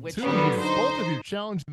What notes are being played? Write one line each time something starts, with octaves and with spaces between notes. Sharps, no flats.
D3 F#3 G3 B3
D#4 C5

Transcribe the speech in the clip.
which two case... of you both of you challenging